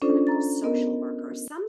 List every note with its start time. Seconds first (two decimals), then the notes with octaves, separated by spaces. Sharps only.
0.02 C#4 D4 F4 A4 C5 D5
0.27 A#5 A6
0.64 B3 A#4 D#5